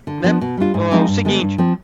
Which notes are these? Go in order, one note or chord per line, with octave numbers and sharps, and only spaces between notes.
D3
F3 B3 D4
B2
G3 D4 F4
G#2
F3 G#3 C4 D#4
G2
D3 G#3 B3
G2
F3 C4